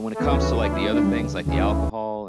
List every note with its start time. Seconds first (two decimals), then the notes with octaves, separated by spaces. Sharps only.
0.14 A3
0.19 D2 C#3 E3 B3
0.30 C#4
0.40 F#4
0.61 D4
0.71 E4
0.93 D4
1.03 G3
1.45 D2 C#3 E3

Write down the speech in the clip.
when it comes to like the other things like the alcohol